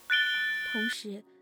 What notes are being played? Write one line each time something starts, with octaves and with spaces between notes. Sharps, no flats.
F#6 A6 D7 G7